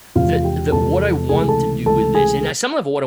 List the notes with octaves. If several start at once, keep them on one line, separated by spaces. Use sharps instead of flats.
E2 C3 F3 G#3 F4 F5
G4 G5
E2 C3 F3 G#3 A4 A5
C#2 C3 E3 A3 G#4 G#5
A4 A5
C#2 C3 E3 A3 A4 A5
G#4 G#5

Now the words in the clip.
that that what I want to do with this, and at some level, what I